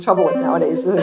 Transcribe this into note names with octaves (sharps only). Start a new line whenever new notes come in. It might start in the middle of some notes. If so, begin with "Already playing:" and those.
D5
C5
C4